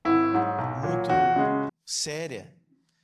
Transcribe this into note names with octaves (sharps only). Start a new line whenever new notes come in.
G#1 E4
G#2 F#3
B1
A#2 F#3
E2 F#4
C#3 G#3